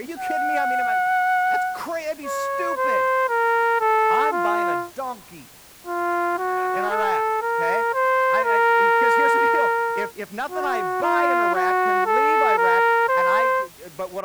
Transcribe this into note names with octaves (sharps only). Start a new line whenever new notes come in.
F#5
C#5
C5
A#4
A4
F4
F4
F#4
A4
A#4
C5
A#4
F#4
F4
F#4
A4
A#4
C5